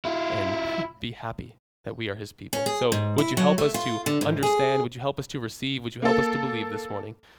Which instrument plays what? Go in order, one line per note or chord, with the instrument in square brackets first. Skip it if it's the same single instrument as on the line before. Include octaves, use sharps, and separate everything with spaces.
[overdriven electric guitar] E4 F4
[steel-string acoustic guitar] C#4
G#4
G#2
E4
F#3
A3
F4
D3
G#2
G#4
[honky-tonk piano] A#3 A4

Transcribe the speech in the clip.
and be happy that we are his people. So, would you help us to understand? Would you help us to receive? Would you help us to believe this morning